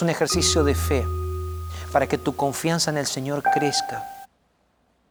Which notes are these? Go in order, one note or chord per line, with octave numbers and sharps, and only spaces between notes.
E2 F#4 D#6
F#5 G5 G6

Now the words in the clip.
un ejercicio de fe para que tu confianza en el Señor crezca